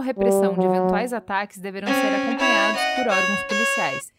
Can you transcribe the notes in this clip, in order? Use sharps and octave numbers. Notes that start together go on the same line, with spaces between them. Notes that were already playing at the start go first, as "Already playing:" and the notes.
G3
F#3
C4 C#4
E4 C#5
D#5 F#5
C#5
C#5